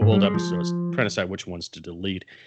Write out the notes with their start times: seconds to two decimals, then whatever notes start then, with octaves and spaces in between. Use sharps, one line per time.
0.01 G#2
0.12 G3
0.23 G#3
0.34 F3